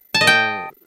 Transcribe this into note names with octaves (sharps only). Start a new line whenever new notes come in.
A5
D#5
G5